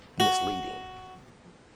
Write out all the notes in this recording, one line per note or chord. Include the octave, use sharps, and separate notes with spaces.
F#4